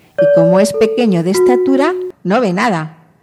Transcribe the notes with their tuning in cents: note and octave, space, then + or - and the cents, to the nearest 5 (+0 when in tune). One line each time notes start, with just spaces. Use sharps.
D5 -35
A4 +10
F#4 -20